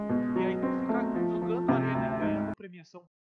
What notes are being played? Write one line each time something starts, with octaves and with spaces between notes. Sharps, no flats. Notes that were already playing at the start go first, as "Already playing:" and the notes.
Already playing: G#3
B2
F#3
C4
A3
F3
F3
C3
D2
G#2